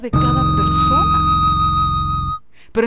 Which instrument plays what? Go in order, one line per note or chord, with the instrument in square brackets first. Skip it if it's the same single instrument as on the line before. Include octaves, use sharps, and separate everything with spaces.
[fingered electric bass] F1 C2 D#3 [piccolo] D#6